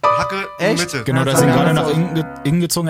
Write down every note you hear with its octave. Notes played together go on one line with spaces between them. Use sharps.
D5 B5 D6 D#6
C#2 B3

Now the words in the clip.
Hacke in Echt? die Mitte. Genau, Ja, da das ist mir gerade nach innen, ge innen gezogen.